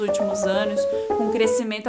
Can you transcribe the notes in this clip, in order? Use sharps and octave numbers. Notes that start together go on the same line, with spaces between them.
D5
D#5
D#5
D5
C#5
C#5
C#5
A4
G#4
A4
B4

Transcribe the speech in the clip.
últimos anos, com o crescimento